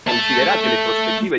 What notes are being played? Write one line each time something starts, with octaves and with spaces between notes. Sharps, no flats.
A3 A5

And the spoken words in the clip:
considerate le prospettive